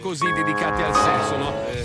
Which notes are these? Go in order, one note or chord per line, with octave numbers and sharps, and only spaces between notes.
G#2 C#6 G#6
A2 C#4 F#4 D#6